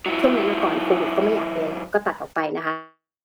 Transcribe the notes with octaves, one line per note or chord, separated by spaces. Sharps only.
E3 F#3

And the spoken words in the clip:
ช่วงนั้นก่อนโควิด ก็ไม่อยากเรียนแหละก็ตัดออกไปนะคะ